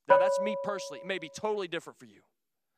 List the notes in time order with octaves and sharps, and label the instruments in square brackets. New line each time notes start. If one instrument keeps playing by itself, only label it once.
[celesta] C#5 D5 B5